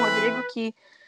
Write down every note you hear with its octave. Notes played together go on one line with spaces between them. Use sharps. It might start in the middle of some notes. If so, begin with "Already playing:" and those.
Already playing: E3 A3 C4 B4